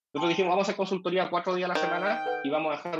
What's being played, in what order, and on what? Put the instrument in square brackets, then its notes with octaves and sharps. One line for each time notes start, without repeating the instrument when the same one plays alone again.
[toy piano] G5 A5 C6
[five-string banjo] D#3 [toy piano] C5 [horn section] G5
[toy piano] A4 B4 F#5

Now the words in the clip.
Nosotros dijimos, vamos a hacer consultoría cuatro días a la semana y vamos a dejar